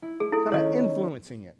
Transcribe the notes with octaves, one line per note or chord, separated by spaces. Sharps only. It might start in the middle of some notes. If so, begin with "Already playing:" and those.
E4
A3 G#4
E4 A4
D#3 C#4 E4 C#5 D#5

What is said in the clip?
kind of influencing it.